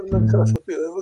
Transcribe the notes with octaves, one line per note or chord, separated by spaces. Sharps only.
A2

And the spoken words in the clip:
non ce la faccio più.